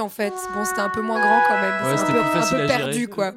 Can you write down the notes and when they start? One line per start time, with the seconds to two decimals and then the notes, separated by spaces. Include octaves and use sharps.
0.23 F#4
1.16 B4 G#5
1.53 E5
1.91 D#4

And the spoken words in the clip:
en fait. Bon, c'était un peu moins grand quand même. Ouais, c'est un c'était peu, un perdu quoi.